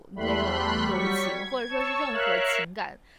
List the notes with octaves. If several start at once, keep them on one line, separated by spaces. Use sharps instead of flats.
E2 G3 A3 B5 C6 F#6
F#3 G3 C#6 B6
G#6
C#5 A5 C#6 E6
A#4 C#5 E5 F5 F#6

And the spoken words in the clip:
那种友情或者说是任何情感。